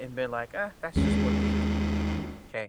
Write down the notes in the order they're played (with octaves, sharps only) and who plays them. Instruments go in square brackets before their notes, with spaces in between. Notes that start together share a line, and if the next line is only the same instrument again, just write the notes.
[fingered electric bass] D#2 G#3 C#4